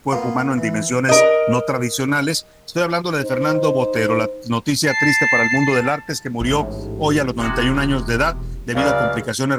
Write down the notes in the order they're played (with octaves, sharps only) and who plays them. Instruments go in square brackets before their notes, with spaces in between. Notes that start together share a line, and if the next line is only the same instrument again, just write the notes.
[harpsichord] A#3 B3 F4
E3
[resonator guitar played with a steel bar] A#4 D#5
[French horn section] D#4 C5
[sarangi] A5 [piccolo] C7
[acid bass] A1 [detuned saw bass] G#2
[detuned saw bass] E1 [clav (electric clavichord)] C3 G#3 F#4
[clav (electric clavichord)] C#2 C#3 F#3 [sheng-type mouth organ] D5 F5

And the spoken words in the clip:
cuerpo humano en dimensiones no tradicionales. Estoy hablando de Fernando Botero. La noticia triste para el mundo del arte es que murió hoy a los 91 años de edad debido a complicaciones